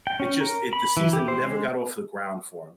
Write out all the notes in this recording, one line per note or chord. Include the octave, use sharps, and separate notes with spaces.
G5
C#4
A#4
B5
E3
G4
C5
G#3